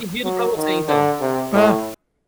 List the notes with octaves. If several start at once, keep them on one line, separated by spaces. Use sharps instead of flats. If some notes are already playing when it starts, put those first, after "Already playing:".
F#3
D#3
D3
C3
A2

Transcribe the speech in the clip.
Tem um pedido pra você, então. Ah.